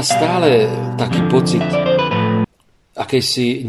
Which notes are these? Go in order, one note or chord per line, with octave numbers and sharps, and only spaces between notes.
B2 G3 F5
F2 D3 F3
E5
D5
C5
B4
A2 F3 A3 B4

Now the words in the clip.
stále taký pocit akejsi